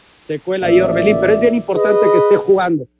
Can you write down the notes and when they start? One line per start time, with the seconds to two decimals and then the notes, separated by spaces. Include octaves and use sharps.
0.62 A1 A#2 D5 E5
1.74 G#4 B4 D#5